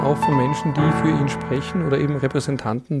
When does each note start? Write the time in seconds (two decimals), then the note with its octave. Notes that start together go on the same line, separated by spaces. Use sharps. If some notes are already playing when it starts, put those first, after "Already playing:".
Already playing: E2 B2 A3 B5
0.22 A5
0.32 B5
0.77 E2 B2 A3